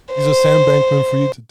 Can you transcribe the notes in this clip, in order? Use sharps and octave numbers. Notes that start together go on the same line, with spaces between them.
C5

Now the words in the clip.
Dieser Sam Bankman-Fried,